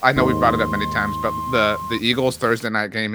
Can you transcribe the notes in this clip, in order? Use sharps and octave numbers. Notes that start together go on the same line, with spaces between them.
D#2 G#2 C6